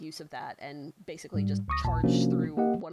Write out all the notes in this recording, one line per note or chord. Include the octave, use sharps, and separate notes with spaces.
G#2 G3
D2 C#6 D#6 A#6
A1 D#2 A#2 A5
C3 F3 A#3 C#4 D4 F#4
A#3 G4 D#5 F#5